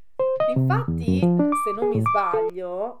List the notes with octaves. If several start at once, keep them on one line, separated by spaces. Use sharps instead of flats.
C5
D#5
C3
E2
F#2
F3
D4
D6
G#4
A2
D6
A4